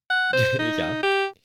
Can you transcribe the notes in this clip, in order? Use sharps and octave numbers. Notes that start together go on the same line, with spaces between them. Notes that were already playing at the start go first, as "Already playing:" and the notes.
F#5
C5
D#4
G4